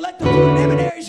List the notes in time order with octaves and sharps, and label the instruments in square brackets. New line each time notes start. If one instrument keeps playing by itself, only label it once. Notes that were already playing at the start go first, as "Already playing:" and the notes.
[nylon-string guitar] E2 D3 C#4 F#4 B4